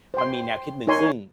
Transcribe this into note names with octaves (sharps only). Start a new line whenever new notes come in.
C5 G5 C6
D#4 A#4 C#5 G#5 C6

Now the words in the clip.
มันมีแนวคิดหนึ่งซึ่ง